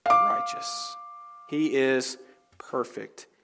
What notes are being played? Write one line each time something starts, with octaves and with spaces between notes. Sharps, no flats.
F5 D6